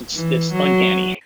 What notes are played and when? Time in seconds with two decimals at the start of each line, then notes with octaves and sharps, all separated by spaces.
0.13 E3
0.52 F#3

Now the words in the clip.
It's it's uncanny.